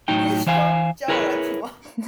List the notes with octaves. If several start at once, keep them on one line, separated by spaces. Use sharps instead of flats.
A2 F#3 D#4 G5
E3 C5 F5 G#5
E4 G#4 A#4 B4 C#5